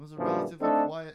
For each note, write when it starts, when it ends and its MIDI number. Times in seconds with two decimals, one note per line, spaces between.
0.18 0.44 42
0.18 0.44 46
0.18 0.44 50
0.18 0.44 52
0.18 0.44 53
0.18 0.44 55
0.60 0.84 57
0.60 0.84 60
0.60 0.84 62
0.60 0.84 63
0.60 0.84 69